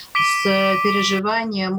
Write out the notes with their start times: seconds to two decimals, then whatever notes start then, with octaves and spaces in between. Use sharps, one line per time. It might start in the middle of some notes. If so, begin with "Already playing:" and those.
0.15 D6 B6 D7 D#7 G7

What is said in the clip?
с переживанием